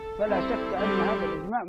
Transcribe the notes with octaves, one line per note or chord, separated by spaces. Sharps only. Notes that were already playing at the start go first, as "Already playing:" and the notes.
Already playing: A4
G3 C4 E4
D3 G3 C4 G4